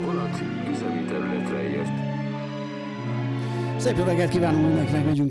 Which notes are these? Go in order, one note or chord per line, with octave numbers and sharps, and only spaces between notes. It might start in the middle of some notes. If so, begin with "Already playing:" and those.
Already playing: C#3 F3 F4 F5
A2 F#3 B3 D4
F#5
G#5
C#3 G#3 D4 A5
A5
B5
B2 A3 C#4 F4
A5
G#2 F3 A3 C#4 G#5
F#5